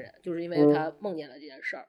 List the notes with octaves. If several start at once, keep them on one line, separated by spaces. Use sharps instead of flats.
D3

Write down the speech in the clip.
人，就是因为他梦见了这件事儿。